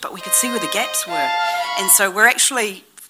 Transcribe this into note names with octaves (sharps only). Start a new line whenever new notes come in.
C5 D#5
F5 A5
B5 C#6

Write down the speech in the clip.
but we could see where the gaps were. And so we're actually